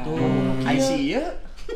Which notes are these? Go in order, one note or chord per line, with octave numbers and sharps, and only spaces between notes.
C3